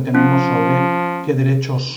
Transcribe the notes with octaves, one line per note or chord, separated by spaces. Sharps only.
F3 C#4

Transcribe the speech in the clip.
tenemos sobre qué derechos